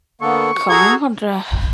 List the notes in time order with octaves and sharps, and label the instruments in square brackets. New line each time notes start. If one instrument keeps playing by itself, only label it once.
[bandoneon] D3 A4 [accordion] A#3 B3 [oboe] C#6
[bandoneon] F#4 [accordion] G#4 A4 A#5 [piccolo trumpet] G#6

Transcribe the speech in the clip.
Kan kanskje